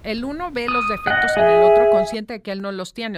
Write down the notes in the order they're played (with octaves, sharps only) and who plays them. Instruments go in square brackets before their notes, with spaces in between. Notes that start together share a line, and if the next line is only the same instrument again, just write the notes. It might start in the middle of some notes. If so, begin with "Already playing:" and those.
[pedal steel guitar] D#6
D#5 F#5
[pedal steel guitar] G#4 [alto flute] E5